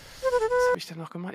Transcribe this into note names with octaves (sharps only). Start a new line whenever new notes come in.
C5
B4
A4
B4